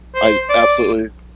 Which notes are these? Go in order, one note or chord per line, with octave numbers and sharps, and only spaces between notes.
C5
D5